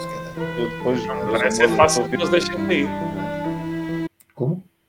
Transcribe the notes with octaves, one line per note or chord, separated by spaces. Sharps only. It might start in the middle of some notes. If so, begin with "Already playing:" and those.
Already playing: E3 C5
E3 B4
G2 A4
G2
E3 G4
G2 F4
G2 E4
D4
E3
D4
E3 E4
E3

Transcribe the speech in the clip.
Se calhar, Eu depois não, não deve ser fácil que eles deixem sair, não é? Como?